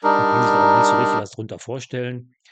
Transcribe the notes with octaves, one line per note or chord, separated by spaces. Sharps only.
G3 D4 D#4 A#4